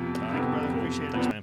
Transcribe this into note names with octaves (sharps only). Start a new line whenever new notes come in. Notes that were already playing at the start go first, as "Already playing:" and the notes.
Already playing: F2 C3 F3 B3
F2 C3 F3 B3
C3 F3 B3